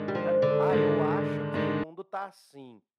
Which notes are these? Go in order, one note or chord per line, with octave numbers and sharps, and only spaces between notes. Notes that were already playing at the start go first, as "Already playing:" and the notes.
Already playing: G#2 D#3 G#3 D4
G3
F3
D3
G#2 D#3 G#3 D4
G#2 D#3 G#3 D4